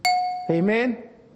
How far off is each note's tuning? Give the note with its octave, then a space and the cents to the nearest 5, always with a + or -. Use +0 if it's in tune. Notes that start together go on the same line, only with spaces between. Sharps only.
F#5 -30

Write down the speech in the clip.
Amen?